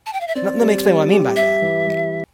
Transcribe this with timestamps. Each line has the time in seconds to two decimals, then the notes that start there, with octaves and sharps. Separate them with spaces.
0.06 A5
0.13 G5
0.21 F5
0.27 E5
0.35 C4 D5
0.61 G3
0.85 G3
1.11 G4
1.36 G3 E5
1.62 E3
1.87 E3